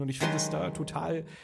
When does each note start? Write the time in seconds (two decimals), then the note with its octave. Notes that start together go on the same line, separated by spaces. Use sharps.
0.20 D#3 F#3 G#3 G4 B4 C6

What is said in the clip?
Und ich finde es da total